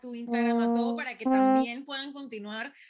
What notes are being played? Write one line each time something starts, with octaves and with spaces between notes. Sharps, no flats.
A#3
C4